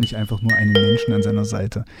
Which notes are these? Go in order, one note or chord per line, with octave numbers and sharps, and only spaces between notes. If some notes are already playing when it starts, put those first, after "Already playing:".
F#7
A#6
A#4